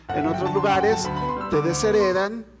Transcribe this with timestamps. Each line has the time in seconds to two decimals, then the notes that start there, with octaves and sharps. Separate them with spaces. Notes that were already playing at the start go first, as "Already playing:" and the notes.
0.09 G1 F#5
0.21 E5
0.26 F#3
0.34 G5
0.41 D3 A5
0.56 F#2 C6
0.69 G1 F#5
0.81 G5
0.89 F#3 A5
1.05 D2 B5
1.16 B5
1.21 B3
1.29 C6
1.37 G3 E6
1.53 D3 D6
1.69 D2
1.85 B3
2.01 C6